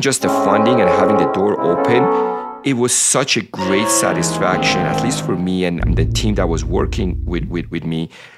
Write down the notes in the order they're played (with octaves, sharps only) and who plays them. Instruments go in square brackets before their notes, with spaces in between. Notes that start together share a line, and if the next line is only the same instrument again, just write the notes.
[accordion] A2 G#3 C4 C#4
C#3 G#3 C4 E4
F#3 B3 C#4 A4
[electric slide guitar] E4 C5 A#5 [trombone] C#5
[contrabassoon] D#2 [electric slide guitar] E3 [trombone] G#3
[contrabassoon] G#1 [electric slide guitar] D#3 F3 D4 [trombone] C4
[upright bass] D#1 A1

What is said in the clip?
just the funding and having the door open, it was such a great satisfaction, at least for me and, and the team that was working with, with, with me,